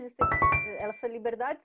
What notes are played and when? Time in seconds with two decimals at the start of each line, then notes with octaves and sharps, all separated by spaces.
0.21 E6
0.32 B6
0.42 C#6
0.52 D7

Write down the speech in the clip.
de essa liberdade